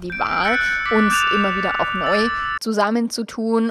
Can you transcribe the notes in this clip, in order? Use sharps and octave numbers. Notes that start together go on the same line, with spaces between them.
G6 D7
E6 F#6 G6 A6 C#7
D6 E6 A6 B6
D6 D#6 G6 A6 E7 F7
E6 A6